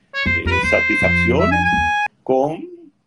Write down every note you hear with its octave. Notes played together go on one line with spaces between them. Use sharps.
C#5
F2 C5
F2 A#4
B4
E2 C5
F2
E5
G#5
G#5
F2
E2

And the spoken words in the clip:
eh, satisfacciones con